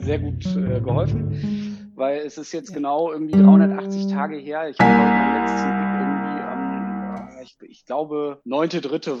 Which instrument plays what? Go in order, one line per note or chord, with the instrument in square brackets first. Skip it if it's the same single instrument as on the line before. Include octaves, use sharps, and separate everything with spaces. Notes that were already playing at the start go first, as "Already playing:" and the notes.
[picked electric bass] F1 B1
F#3
B1 A2 C3
D1 C#2 A2 D3
G1 D2 G#2 A3
G#3
[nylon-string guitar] G3
[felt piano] C2 A#3 G#5 B6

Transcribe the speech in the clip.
sehr gut äh, geholfen, weil es ist jetzt ja. genau irgendwie 380 Tage her. Ich habe, glaube ich, meinen letzten Gig irgendwie am, äh, ich, ich glaube, 9.3.